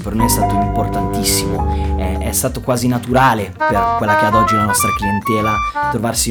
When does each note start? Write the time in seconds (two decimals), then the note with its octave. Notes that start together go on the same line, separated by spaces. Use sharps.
0.20 G#1 G2 B3 A#5 B5
0.41 F5
1.59 D2 G2 G#5
3.60 D#4
3.75 A#3
4.07 D#4
4.32 F4
4.47 E5
4.68 B4
4.80 D6
5.02 A5
5.25 C#6
5.44 D6
5.75 D4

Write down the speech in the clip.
per noi è stato importantissimo, è stato quasi naturale per quella che ad oggi è la nostra clientela trovarsi